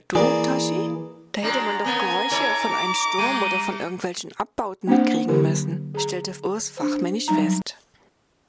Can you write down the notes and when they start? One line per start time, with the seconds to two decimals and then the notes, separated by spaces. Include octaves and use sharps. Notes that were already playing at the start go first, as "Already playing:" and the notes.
0.15 E3 A#3 G#4 A#4 D5
1.43 F#3 G#3 D4 A#5
1.84 A#3 B3 C#4 G#5
2.31 D#4 A4 C#5 D6
3.18 G3 A3 D#7
4.87 A#3 C4 D4 C5 F#5
5.28 D3 F#3 G4 A#4
5.95 G#4 A#5
6.77 D4 C5
7.28 F#3 G3 D#4 A#5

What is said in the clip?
du, Tashi? Da hätte man doch Geräusche von einem Sturm oder von irgendwelchen Abbauten mitkriegen müssen, stellte Urs fachmännisch fest.